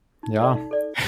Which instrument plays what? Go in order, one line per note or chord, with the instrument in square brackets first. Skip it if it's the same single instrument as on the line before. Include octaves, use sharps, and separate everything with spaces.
[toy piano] D#4
A4 D5
D#4
A4 D5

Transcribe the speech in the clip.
ja,